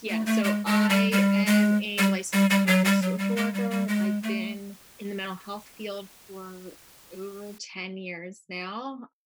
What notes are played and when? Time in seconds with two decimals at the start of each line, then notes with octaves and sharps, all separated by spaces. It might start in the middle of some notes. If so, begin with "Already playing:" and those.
0.09 A3
0.26 A3
0.44 G#3
0.66 G#3
0.90 G3
1.12 G3
1.46 G#3
1.98 G3
2.33 G3
2.50 G3
2.67 F#3
2.85 G3
3.02 F#3
3.18 G3
3.36 G#3
3.54 G3
3.71 G3
3.88 G#3
4.23 A3